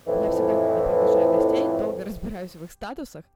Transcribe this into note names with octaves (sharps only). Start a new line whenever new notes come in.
F2 A2 E3